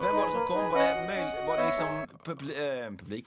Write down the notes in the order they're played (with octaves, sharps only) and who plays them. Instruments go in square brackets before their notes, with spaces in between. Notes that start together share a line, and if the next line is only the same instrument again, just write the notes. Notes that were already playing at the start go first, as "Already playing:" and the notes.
Already playing: [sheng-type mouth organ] B4
D#4 G#4
A#3
D#4 G#4
C#4 D#5 F#5
F#4
C#4
F#4
F#5
B3 C#5 E5
D#4 G#4